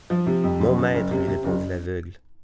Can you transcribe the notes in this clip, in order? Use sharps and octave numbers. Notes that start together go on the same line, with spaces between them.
F3
C3
F2
F#1
F#1
F#1
C3
C3
F#1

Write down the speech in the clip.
Mon maître, lui répondit l'aveugle,